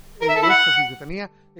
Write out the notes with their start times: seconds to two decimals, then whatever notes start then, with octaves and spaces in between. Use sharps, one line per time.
0.22 A#4
0.28 E5
0.35 A4
0.42 E4
0.49 F#5